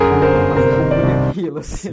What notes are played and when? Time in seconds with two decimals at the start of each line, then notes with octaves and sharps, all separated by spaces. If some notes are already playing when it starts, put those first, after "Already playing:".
Already playing: F#2 G#4 A#4
0.11 D3
0.22 A#4 C5
0.34 G1
0.57 C3 A#4 C5
0.80 D#3
0.91 C5 D5
1.03 C2